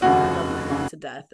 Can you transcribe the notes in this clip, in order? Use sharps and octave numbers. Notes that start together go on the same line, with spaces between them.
F1 D#2 C#3 F#4
C#3